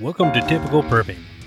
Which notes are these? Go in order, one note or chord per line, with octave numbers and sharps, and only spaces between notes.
D#2 F5
D#2
D#2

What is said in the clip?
Welcome to Typical Prepping,